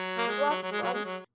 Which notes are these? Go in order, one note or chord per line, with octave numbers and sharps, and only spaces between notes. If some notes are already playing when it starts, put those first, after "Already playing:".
Already playing: F#3
A#3
G#3
F#3
F#3
G#3
F#3
G#3
F#3